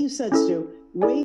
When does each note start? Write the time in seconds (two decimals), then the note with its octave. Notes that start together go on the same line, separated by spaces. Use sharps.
0.32 C#4 E4 A4
1.02 E4 G#4 D5 G#5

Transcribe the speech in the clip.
you said, Stew, way